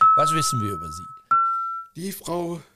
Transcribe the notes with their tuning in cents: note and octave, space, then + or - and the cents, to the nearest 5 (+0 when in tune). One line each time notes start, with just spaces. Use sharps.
E6 -25
E6 +40